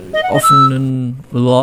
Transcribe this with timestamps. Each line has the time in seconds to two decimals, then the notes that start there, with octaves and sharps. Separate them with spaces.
0.13 D#5
0.23 F#5
0.33 D#5
0.43 E6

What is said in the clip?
offenen,